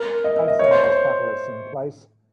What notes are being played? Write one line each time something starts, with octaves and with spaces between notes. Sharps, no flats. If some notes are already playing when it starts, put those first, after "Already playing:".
Already playing: A#4
D#5
E5
D#5
C#5
C5
C5